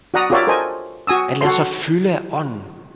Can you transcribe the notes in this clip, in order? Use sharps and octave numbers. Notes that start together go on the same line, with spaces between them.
F#4 D5 F#5 A#5 D#6
F4 G4 A#4 C#5 D5 E5
A4 A#4 C5 D#5 G#5
F#4 G#5 D#6 E6
F#4 A4 C6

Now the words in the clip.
At lade sig fylde af ånden.